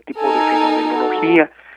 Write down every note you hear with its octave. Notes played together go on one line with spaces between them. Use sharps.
D#4 A4 A#4 G#5
F#4 A4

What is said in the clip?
tipo de fenomenología.